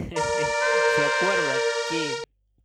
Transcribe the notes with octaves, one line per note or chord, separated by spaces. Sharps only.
A#4 D5
C5